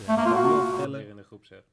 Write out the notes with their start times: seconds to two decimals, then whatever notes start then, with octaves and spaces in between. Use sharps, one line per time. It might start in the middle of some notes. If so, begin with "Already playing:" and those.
0.08 A3
0.17 A#3
0.25 F4
0.34 F#4